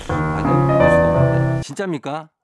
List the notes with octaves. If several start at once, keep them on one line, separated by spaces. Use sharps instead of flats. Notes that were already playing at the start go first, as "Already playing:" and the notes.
D#2
C#3 F3
D#5
E2 D5
C3 E3